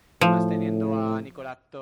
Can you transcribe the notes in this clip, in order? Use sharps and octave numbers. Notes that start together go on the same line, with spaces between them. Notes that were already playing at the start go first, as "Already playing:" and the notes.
A2 F3